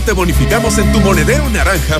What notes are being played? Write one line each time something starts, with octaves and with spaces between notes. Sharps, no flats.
C#3 G#3 E5 C6 A#6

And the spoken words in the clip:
te bonificamos en tu monedero naranja